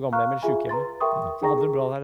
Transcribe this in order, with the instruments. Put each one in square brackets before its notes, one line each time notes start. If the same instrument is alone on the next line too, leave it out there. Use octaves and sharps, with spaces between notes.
[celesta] F5 A#5 C#6 F6 F#6
F4 G#4 E5 G#5 B5
B4 A#5 C6 A6
A#4 E5 G5 C6 C#6 D#6
D#4 G#4 G5 A#5 C#6 A#6
G#4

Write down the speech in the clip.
gamlehjemmet eller sykehjemmet. Mm. Så han hadde det bra der.